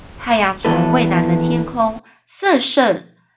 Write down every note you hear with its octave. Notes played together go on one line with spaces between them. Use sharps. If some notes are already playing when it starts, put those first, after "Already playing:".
E3 B3 D4 E4 A4 B4